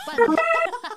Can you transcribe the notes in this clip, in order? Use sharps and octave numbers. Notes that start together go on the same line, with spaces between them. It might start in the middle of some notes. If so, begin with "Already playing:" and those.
A#4
D#4
E5